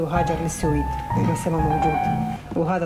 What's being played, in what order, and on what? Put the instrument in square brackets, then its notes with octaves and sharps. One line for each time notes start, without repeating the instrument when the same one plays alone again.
[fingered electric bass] C#2 C3 D#3 G3 [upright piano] G#5
[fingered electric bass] C2 C3 E3 [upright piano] A5
[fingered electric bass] A#2 F3 G#3 [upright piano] A#5
[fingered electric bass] C#2 C3 D#3 G3 [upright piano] G#5
[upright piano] G5
G5
F#5
[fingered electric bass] C3 E3 A3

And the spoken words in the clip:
وهاجر للسويد لانه هسه ما موجود وهذا